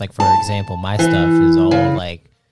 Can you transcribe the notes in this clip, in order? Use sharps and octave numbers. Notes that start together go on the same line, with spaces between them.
A5
E3
C#3